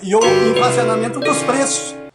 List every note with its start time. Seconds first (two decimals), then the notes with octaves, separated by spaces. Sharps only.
0.22 G2 D3 F#4 G4 B4 C6
0.56 C3 E4 F4 G4 B4
1.22 D#3 C#4 F4 A4 D5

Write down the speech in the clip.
e o inflacionamento dos preços.